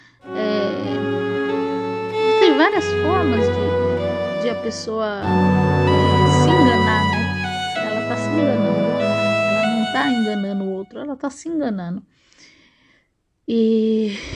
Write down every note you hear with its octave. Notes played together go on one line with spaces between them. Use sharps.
A2 F#3 C#4 F#4
G#4
A4
A4
G#4
F#2 E3 B3 G#4
B4
D5
F#2 D3 F#3 B3 A5
B5
B5
G#5
F#5
A2 E3 G#3 B3 E5
D5
E5
F#5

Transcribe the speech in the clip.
É... Tem várias formas de, de a pessoa é, se enganar, né? ela está se enganando. Ela não está enganando o outro, ela está se enganando. E